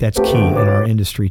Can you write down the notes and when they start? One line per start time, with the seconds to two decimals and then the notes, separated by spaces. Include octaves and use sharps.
0.15 A3 A#3 G4 A4 B4 C5
0.32 A1 D2 G#3 F#4 D7
0.55 B4 C#5 D6 A6
0.68 F#4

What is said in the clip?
that's key in our industry